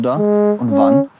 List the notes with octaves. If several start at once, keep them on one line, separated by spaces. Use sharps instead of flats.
G#3
C#4